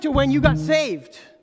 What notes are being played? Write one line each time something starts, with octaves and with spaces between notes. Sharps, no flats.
C#3
D#3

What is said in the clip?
to when you got saved,